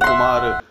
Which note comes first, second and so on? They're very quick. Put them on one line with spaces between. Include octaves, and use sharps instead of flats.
F#5 C6 E5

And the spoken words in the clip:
कुमार